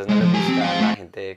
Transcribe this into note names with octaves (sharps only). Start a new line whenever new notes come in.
G#3
F3
G4 G#5
C4
C5 F5
A3